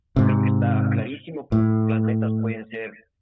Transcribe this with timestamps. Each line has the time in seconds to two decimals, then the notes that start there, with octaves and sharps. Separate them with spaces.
0.16 G#2 C3
1.52 A2